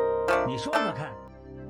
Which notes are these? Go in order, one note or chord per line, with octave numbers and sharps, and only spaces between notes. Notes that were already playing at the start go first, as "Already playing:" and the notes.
Already playing: A#4 C5 D#5
F3 A3 D4
A3 D4 A4